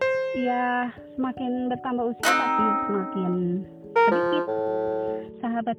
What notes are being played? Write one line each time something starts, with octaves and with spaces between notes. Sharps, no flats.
C5
C4 C#4 D#4 F#6
A#4
F3
A2